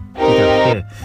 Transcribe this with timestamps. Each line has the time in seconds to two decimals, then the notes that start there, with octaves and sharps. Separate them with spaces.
0.18 C4 D#4 G4 A#4